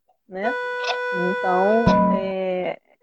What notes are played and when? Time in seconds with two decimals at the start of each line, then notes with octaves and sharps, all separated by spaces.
0.43 B4
1.86 F#3 A3 C4 D#5 B5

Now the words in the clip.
Né? Então, é,